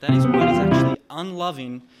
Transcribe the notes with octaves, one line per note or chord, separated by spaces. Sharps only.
C3
B3
G4
E2 F4
G3
C3 E4